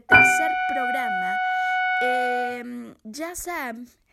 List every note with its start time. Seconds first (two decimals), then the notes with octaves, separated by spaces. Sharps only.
0.12 F#5 F#6 D7